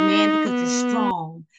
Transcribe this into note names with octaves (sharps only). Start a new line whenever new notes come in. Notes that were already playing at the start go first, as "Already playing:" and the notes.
Already playing: D#4
B3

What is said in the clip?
man because you're strong,